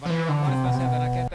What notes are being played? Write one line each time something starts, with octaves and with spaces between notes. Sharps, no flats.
F3
E3
D3
C3
B2
C3
B2